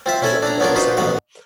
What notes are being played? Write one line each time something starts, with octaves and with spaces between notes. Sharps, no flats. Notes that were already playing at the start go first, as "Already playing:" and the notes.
C4 F4 E5
C#4 E4 A4 G#5 B5
D4 A#5
B3 C#4 D4 F4 A#4
D#4 F4 F#4 B4 C5
A1 B3 F#4 F5